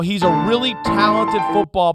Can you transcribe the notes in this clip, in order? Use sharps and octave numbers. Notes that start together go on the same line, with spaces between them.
D2 D3 A5
A1 A2 E3 C6
C6
C6
A5
G5
E3